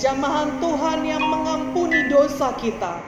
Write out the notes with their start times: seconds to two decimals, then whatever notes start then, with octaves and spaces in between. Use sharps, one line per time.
0.24 C4
1.19 A#5 C#6 D#7
1.91 A6 B6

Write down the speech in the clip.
Jamahan Tuhan yang mengampuni dosa kita.